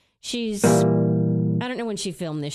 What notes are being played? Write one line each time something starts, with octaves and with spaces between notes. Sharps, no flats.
A#2 E3 G3 A#3